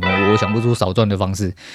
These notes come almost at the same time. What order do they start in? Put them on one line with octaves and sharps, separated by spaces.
B4 E5 G5 D#5 A5